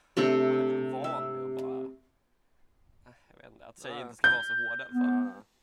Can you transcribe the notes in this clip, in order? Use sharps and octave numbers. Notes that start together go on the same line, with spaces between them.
C3 A3 D4 A4
E5
G6
B3